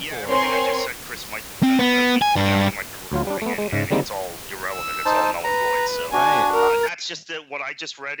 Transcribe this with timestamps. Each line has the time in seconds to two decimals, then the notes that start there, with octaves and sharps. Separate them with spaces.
0.25 C4 A#4 C#5 G#5 C6
1.63 C4
1.79 B3
2.22 G#5
2.36 G2 D4
3.12 D2 F#3 F4
3.27 G3 D4
3.42 A3 B3
3.58 G#3
3.72 G#2 C#3 G#3
3.91 D3 D#3 G3 G#3 A#3 C4
4.73 E6
5.06 D#4 C5 A5
5.44 B4 A#5
6.13 D4 F#4 G#5
6.53 A#4